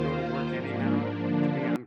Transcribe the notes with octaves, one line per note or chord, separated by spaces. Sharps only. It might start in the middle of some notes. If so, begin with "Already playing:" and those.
Already playing: D#2 D#3 A#3 F4 C5
G#2 F3 A#3 D4
D3 F3 A#3 D4